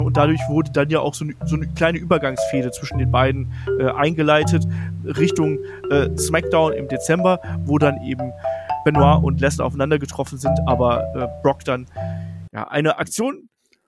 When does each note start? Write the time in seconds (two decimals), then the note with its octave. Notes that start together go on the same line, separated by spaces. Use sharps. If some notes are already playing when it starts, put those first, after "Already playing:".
Already playing: E2 B2
0.15 G5 B5
0.35 F#5
0.39 E5 G5
1.41 D2 C#3 E3
2.16 E5
2.26 D5
2.38 C#5 E5
2.53 B4 D5
2.91 E2 B2
3.67 G4
4.42 G2 E3
5.18 G4
5.30 F#4
5.43 G4
5.84 F#4
5.93 E2 C#3 E3 G4
6.18 F#4 A4
6.43 G4 B4
6.63 D5
6.68 A4 C#5
6.89 E5
6.94 B4 D5
7.08 F#5
7.19 C#5 E5
7.44 F#2 E3
7.81 E5 G5
8.19 D5 F#5
8.44 E5 G5
8.69 F#5 A5
8.95 E2 C#3 E3 F#5 A5
10.45 E2 C#3 E3 E5 G5
10.70 D5 F#5
10.96 C#5 E5
11.21 D5 F#5
11.96 G2 E3 E5 G5